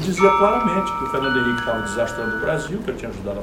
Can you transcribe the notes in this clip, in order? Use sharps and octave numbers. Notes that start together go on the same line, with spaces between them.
A#5 D6 E6 C#7 D7
F#6 F#7
G#6
F#6